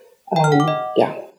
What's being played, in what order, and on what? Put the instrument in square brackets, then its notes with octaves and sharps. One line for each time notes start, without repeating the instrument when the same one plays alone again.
[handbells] G5
F6
F#5
D6
D#5